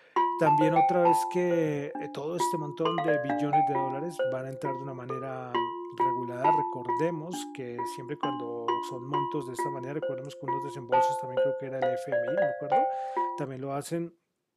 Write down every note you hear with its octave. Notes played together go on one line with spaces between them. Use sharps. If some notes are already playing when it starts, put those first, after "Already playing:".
F4 C6
A5
C5
G5
F4 A5
C5
D4
F4
A4 C6
F5
D5
D4 F5
G5
F4
C5
F4
A4
F4 C6
F4
F4 A5
F4
D4
F4
D4 C6
F4 C6
F4 C6
F4
C5
F4
C5 A5
C5
C5 F5
D5
C5
D5
F5
C5 G5
F4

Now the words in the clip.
También otra vez que eh, todo este montón de billones de dólares van a entrar de una manera regulada. Recordemos que siempre cuando son montos de esta manera, recordemos que unos desembolsos también creo que era el FMI, no me acuerdo, también lo hacen